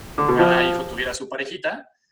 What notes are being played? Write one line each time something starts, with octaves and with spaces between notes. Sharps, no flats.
D3
B2
F3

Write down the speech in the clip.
cada hijo tuviera su parejita